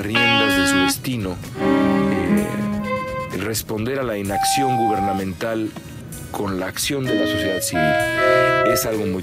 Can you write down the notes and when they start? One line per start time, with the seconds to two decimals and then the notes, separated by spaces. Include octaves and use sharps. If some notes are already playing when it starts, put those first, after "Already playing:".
0.16 C#4
1.59 G3 C#4 D#4 G4
2.26 G#3
2.84 C5
4.31 G5
7.06 B3 D#4 G#4 D#5
7.41 C#5
7.74 E4 D#5 F5
8.18 F#4 C5 D#5 E5
8.86 A4